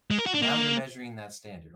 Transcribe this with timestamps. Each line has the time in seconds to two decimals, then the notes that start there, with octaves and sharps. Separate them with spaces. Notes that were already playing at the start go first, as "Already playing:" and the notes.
0.11 G#3
0.18 A#4
0.26 F#4
0.34 D4
0.42 A#3